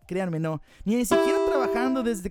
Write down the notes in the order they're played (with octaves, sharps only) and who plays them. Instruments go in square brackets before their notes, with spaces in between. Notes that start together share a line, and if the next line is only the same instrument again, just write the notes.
[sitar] E4 [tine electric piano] G4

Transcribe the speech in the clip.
Créanme, no. Ni, siquiera trabajando desde